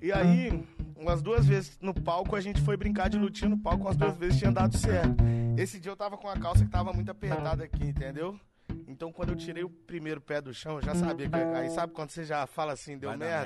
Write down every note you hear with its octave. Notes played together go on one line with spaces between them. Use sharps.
E3
F3
E3
D#3
D3
C#3
D#3
D#3
D3
G#3
A3
G#3
G#3
G3
D3
D#3
C3
A#2
A2
F2
G2
F#2
B2
A#2
A2
G#2
G#2
G#2
D3
D#3
D3
C3
D#3
D3
D#3
E3
F3
E3
F#3
F3
E3
D#3
E3